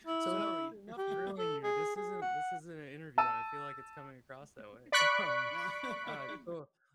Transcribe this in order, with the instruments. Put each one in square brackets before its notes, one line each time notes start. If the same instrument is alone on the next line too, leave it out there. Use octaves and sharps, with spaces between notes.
[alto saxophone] E4
G4
A4
G#4
G#4
F#5
[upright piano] A5 E6 D#7
[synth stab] D5 B5 C#6 F#6 B6 D7